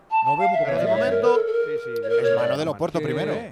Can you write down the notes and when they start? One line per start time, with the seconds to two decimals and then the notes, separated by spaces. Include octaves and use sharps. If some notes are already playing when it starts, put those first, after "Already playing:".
0.11 A5
0.25 A5
0.39 F5
0.54 E5
0.67 C#5
0.77 D5
0.86 E5
0.96 C#5
1.11 A#4
1.24 A#4
1.34 A4
1.46 A4
1.53 A#4
2.03 C#5
2.09 A#4
2.23 C#5
2.38 D5